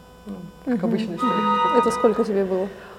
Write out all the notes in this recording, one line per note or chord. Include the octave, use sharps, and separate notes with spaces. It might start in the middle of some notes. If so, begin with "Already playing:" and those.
B4 A#5 D#6